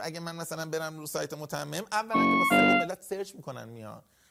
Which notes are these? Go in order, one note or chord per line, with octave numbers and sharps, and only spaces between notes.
F#1 C#6
G1 F5